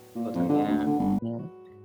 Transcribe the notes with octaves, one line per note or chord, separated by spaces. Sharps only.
A#2
F2
D3
D2
D3
G1